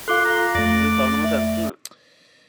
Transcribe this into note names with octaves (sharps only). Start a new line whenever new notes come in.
F4 A4 F5 C6 D6 F#6
A#5
F2 A3 D5 A#6
E5